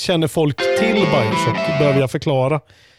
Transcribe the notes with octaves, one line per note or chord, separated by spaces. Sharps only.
F4 G4 C5
G3 A3
A4 C#5
E3 B5
F#2 E5